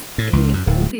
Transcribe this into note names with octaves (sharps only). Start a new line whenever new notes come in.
A2
C#2
F#2
D1